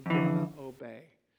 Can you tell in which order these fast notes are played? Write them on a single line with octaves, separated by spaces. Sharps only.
F2 E3 D3